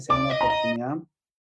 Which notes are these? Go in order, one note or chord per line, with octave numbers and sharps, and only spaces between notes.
D5 D6
D#5
A#5
D#5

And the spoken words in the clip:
ser una oportunidad